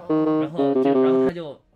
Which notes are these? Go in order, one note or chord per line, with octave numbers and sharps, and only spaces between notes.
D#3
D#3
C#3
C3
C#3
C3